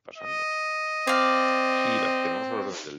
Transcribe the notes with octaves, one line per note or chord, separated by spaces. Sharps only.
D#5
C4 D5 F5